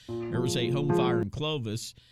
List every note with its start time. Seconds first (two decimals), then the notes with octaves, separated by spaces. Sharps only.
0.08 A#2
0.34 F3 G#3
0.62 A#2
0.89 F3 G#3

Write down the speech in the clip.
There was a home fire in Clovis,